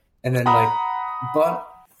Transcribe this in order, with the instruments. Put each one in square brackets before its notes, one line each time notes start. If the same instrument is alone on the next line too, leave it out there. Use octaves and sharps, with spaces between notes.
[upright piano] F#5 A#5 B5 D#6